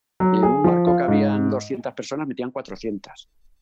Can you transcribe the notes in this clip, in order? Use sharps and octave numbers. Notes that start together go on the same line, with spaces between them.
F#3
G#4
F3
F4
G#2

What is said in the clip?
En un barco que habían 200 personas metían 400.